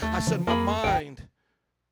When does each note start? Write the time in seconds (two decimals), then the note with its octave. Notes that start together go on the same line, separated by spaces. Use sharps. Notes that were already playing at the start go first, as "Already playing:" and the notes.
0.02 D#2 A3
0.27 C#3 E3 F3
0.47 F2 A#3 G#4 B5
0.84 G#1 D#2 D#3 G5